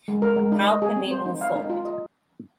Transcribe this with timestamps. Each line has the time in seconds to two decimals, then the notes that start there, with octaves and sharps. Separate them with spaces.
0.08 G#3
0.22 A#4
0.37 G#3
0.52 D#4
0.67 D#5
0.82 G#4
0.96 C4
1.11 C5
1.26 D#4
1.41 F5
1.56 D#4
1.70 F4
1.85 D#5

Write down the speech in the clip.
Yeah. How can they move forward?